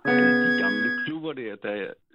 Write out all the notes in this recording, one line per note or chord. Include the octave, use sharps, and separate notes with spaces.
C#3 B3 G#6